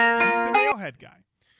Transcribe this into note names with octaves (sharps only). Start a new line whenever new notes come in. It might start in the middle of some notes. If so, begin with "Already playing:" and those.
Already playing: A#3 A#5
F4
G#4